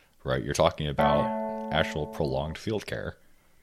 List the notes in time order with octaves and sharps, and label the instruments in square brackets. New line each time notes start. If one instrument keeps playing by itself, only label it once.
[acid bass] A3 [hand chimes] C#5 F#5 A5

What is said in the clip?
right? You're talking about actual prolonged field care,